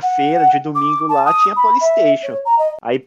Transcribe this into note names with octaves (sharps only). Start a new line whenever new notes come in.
F#5
D6
A5
D#6
B5
E5
C#5
A#5
D#5